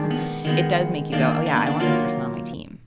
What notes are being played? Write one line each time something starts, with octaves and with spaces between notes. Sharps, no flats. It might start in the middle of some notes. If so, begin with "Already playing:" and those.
Already playing: D#3 G#3 D4
B3
D#3 G#3 B3
D#3 A#3 D4
D4
B3
D4
D#3 F#3 A#3 F4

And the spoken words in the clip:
Mm-hmm. It does make you go oh yeah i want this person on my team.